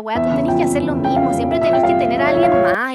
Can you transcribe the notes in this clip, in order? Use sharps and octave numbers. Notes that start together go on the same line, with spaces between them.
E2 E5
C#3
F3 G5
F1
E2
C#3
G5
F3 F5
F1
A#2 E5
E5
F3
G5
C2 F5
C2
A#2 E5
C#5
F3 E5
F5
C#5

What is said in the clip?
weá, tú tenés que hacer lo mismo, siempre tenés que tener a alguien más,